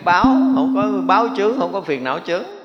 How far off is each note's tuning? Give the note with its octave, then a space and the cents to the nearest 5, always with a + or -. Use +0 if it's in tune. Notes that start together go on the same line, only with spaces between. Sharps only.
C4 +15